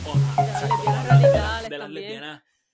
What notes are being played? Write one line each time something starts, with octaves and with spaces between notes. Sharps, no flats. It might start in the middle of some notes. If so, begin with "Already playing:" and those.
Already playing: F2
C#3
C#3 F5
F#5
C#3
A#5
C#3 G#5
C#3 F5
C#5
D#2 D#5